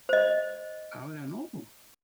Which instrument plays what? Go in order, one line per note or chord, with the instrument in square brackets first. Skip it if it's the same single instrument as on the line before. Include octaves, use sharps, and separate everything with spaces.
[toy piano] C5 D#5